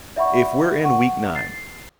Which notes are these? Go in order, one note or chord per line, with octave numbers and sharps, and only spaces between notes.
D5 E5 F#5 B5 C#6
F#5 C#6
A6 C7